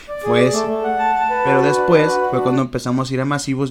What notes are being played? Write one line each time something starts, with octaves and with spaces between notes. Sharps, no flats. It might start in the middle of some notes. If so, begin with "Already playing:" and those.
D5
G#4
D5
A3
A3
F#5
A5
A5
B4
F#4
B4
D4
B4
F#4
F#4
D4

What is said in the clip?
fue ese. Pero después fue cuando empezamos a ir a masivos.